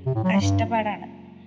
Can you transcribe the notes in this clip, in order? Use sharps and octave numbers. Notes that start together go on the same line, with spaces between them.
C3
A2
F#3
G3
G2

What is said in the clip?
കഷ്ടപ്പാടാണ്.